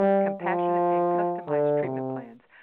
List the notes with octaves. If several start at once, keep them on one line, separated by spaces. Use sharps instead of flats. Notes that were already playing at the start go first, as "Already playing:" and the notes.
Already playing: G3
F3
D3
C3